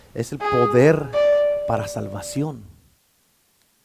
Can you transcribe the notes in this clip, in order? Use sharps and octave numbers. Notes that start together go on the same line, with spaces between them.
G#4
D5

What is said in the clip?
Es el poder para salvación.